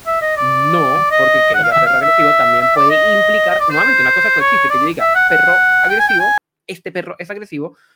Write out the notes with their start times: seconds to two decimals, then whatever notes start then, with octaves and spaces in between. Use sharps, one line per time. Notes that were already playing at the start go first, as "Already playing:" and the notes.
0.06 E5
0.21 D#5
0.37 D5
1.11 D#5
1.54 F#5
1.63 F5
1.71 E5
1.86 F5
2.01 E5
2.61 E5
2.76 D5
2.90 D#5
3.50 D#5
3.60 D5
3.70 C5
4.40 C#5
4.70 D5
5.00 E5
5.15 F#5
5.29 F#5
5.89 G5
5.99 G#5
6.08 G5
6.19 G#5